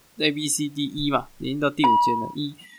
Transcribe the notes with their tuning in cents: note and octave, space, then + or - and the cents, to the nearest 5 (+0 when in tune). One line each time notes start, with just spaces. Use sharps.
B5 -40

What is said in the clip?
，A B C D 一嘛，已经到第五间了。一